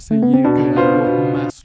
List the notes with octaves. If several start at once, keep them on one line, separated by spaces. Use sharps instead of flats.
A3
B3
C4
B2 D4
B3 F4 C5
B2